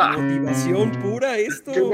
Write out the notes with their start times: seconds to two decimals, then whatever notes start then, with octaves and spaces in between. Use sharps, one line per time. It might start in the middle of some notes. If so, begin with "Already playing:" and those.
0.17 C#3
0.47 C3
0.77 B2